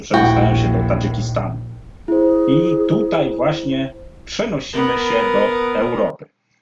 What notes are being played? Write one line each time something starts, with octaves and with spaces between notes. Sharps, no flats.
A#1 D#2 A2 F#4 G5
E4 G#4 C5
B3 A#4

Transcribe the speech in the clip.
przedostają się do Tadżykistanu. I tutaj właśnie przenosimy się do Europy.